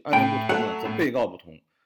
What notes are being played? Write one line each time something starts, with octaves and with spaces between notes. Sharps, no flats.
A2 G5
F#3 A3 F#5
A2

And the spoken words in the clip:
案件不同呢，则被告不同，